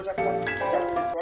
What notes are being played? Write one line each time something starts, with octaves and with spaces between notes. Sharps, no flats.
A#1 G4 A4 F5 C#7
G#6 B6 E7
C5 D5 G5 B5
F4
F5 D6